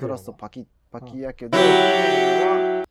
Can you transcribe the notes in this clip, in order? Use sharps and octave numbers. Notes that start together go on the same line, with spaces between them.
F#3 E4 G4